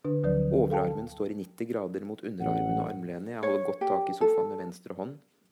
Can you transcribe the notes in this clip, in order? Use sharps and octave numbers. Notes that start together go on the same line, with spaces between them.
D3 D4 B4
D2 D3 F3 F#3 B4 D5
A4 F5 G5 A5
A1 F#5
C#5
G4
A4